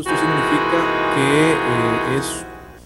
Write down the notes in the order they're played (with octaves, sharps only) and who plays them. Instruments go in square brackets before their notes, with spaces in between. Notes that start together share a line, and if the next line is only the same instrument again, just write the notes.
[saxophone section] C3 E3 G#3 A#3 D#4 F#4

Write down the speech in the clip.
Esto significa que es